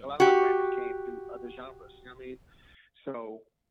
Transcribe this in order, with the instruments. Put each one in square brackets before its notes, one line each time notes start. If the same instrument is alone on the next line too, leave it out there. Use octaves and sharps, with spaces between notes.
[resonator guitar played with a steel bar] F#4 G4